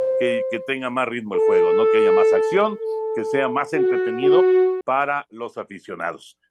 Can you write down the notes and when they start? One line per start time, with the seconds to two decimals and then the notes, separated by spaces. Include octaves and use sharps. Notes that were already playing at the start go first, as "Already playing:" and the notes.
Already playing: C5
1.34 A4
2.79 A4
3.74 F#4
4.22 F#4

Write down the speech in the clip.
que, que, tenga más ritmo el juego, ¿no? Que haya más acción, que sea más entretenido para los aficionados.